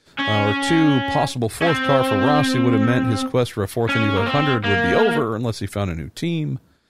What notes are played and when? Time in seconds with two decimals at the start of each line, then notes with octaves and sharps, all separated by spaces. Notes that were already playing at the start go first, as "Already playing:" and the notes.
0.18 C#4
1.62 C#4
1.66 C4
3.89 C#4
4.17 A#3
4.26 C4
4.64 A#3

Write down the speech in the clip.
uh, or two, possible fourth car for Rossi would have meant his quest for a fourth Indy 500 would be over unless he found a new team.